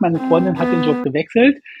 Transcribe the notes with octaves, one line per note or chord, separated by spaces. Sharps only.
C4
B3